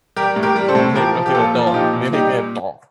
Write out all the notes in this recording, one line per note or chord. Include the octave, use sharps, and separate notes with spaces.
G3 G4 A#4
A2
G4 A#4
G3
A4 C5
A2
F3 G4 A#4
F3
G4
A#2 F4 A4
F3
F4
A#2 D#4 G4
A#2
G3 D#4 G4
A#2